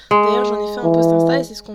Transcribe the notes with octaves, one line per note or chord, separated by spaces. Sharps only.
G#3
E3